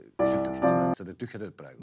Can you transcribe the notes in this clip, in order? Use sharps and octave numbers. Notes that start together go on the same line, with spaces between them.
C2 D5
C3 F3 D5